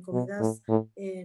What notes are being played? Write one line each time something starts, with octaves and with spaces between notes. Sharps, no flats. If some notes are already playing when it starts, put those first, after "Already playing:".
B2
A2
A2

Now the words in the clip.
comidas eh,